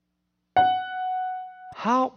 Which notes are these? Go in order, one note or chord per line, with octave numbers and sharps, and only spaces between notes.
F#5